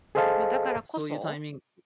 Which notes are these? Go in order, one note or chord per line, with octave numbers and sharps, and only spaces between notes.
G#4 A4 C5 D#5 F5 A5